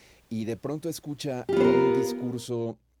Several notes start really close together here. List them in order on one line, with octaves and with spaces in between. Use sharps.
G4 F4 B3 C5 A#4